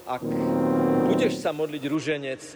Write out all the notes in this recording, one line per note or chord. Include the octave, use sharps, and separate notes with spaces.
D#2 A#2 D#3 F#3 B3 C4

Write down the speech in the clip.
ak budeš sa modliť rúženec,